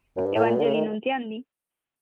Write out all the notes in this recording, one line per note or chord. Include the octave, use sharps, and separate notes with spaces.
F#2
G2
A2
A#2
B2
D3
C#3
D#3